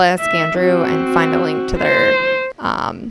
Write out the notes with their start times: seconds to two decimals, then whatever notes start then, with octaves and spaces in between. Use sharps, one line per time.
0.19 E5
0.57 C4 F#4
1.80 C5